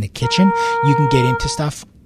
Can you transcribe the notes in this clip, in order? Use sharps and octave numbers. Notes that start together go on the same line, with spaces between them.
A#4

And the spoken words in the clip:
the kitchen. You can get into stuff